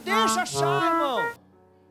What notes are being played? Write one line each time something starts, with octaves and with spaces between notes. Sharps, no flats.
A3
C#3
E4
A#4